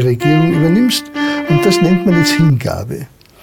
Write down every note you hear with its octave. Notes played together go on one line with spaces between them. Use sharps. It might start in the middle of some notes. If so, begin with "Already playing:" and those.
F4
D4
D4
F4
D4